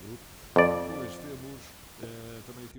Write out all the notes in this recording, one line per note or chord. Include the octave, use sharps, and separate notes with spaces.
F2 D5